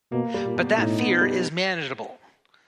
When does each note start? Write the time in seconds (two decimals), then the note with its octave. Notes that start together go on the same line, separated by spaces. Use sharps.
0.12 B2 A#3
0.34 G3
0.45 A#2
0.56 B2
0.78 A2 D#4
0.99 B3
1.21 G3